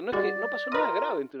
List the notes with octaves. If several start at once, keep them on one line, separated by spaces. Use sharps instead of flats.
G3 G#3 F#4 D5
F4 A#4 B4 D#5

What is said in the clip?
no es que no pasó nada grave entre